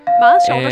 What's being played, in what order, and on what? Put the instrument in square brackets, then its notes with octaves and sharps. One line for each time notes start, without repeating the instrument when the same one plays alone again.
[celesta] F5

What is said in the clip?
Meget sjovt og Øh.